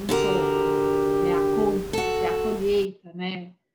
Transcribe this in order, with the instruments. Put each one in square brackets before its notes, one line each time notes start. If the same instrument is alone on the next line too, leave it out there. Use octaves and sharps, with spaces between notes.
[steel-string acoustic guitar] D3 F#4 A#4 [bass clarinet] G4
[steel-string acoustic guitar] F#4 A4